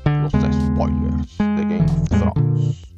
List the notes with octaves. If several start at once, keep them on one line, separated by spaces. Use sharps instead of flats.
D3
D#2 C#3 G#3 B3
G#3
E1 D3 E3
E2 A2 G3 G#3
A#2 D3